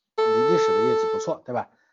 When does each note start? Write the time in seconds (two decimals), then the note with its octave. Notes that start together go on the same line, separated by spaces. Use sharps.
0.18 A4